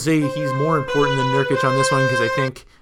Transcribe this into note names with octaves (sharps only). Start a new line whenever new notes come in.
C5
B4
C5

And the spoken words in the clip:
say he's more important than Nurkic on this one because I think